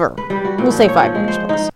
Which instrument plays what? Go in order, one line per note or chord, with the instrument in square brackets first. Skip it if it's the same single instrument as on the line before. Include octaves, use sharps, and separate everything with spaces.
[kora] B4
G3
F#4
A#2
F3
C#5
F3
G#3
C5
D#4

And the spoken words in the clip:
or we'll say five years plus.